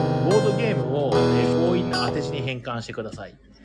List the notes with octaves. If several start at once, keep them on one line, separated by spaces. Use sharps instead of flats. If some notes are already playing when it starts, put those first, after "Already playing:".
Already playing: E2 C3 D#3
C5
E2 B2
F#4